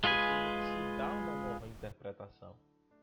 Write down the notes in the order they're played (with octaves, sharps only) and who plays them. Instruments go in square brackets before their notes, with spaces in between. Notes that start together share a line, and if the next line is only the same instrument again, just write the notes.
[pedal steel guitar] G#3 F4 G#4 B4 G#5